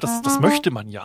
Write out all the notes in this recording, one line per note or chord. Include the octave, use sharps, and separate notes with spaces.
A#3
C#4
D4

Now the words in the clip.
Das, das möchte man ja.